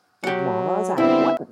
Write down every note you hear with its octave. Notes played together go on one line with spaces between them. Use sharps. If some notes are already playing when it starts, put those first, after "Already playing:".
F#3 G4 F#5
D3 G3 B3 C4 E4 E5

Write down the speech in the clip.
หมอก็ใส่ว่า